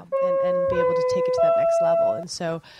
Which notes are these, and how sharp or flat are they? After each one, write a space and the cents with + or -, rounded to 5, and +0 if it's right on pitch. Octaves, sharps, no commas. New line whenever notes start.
C#5 -40
B4 +35
E5 +25